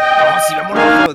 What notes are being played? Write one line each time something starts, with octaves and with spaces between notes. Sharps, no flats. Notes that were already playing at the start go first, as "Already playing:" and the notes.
Already playing: D#5 G5
D#3 A#3 D4 F5 G#5